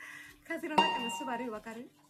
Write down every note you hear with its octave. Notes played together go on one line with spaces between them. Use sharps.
A#5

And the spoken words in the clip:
風の中のスバルわかる？